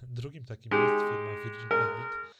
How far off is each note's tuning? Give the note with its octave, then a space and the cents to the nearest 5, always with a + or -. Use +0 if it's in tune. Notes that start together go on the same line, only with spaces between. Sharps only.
G#3 +0 D#4 +0 G4 +0
G#3 +5 A#4 -25